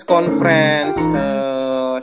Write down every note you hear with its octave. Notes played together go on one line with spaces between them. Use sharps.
D4 E4 B4 D#5
D3 F3 A3 C#4 D#4 A#4
C#3 G#3 C4
E4 F4 G4 F5 G5
A1 E3 D#4 F4 A#5 C#7
G#3